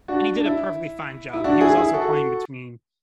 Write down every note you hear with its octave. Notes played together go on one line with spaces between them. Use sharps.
D4 F#4
D4
E4
E4
D4 F#4
E4 G#4
E4 G#4
F#4 A4